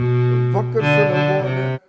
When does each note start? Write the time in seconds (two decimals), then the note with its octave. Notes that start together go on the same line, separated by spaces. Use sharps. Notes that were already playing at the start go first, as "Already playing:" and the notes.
Already playing: B2
0.81 D3
1.13 D3
1.44 C3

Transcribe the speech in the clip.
wakker zullen worden